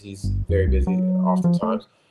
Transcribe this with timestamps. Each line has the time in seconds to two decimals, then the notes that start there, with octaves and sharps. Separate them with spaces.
0.24 G1
0.49 F2
0.68 C2
0.87 F#3
1.44 F3
1.63 A3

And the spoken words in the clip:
uh, he's very busy oftentimes,